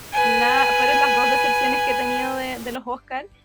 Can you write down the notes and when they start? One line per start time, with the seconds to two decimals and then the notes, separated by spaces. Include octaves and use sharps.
0.13 B4 G#5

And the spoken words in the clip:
la, fueron las dos decepciones que he tenido de, de los Oscars.